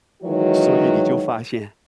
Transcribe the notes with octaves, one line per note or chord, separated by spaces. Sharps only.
D#3 E3 F#3 G#3 F#4 C#5